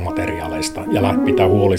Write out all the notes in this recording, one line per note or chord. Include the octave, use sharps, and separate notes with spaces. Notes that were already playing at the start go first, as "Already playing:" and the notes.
D#4
D#4
B3
C#4
G#4
F#4
F#4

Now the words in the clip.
materiaaleista ja pitää huoli